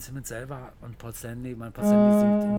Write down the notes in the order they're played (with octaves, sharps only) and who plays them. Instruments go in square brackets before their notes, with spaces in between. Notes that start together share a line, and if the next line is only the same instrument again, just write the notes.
[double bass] G#3